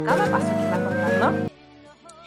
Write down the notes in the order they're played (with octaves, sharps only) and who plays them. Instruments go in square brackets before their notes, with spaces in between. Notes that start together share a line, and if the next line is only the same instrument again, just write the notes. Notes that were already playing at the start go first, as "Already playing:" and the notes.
Already playing: [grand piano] D#3
[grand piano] F#3 [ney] C5
[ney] B4
[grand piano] G#2 [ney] C5
[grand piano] A#3 [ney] E5
[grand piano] D#3
[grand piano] F#3 [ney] B4
[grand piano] G#2 [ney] C5
[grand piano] A#3 [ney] C#5
[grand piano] D#3 [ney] C5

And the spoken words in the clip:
cada paso que iba contando,